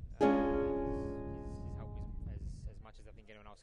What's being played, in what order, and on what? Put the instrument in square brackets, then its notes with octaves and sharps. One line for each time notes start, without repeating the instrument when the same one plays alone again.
[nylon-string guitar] G#3 C#4 D4 F4 G#4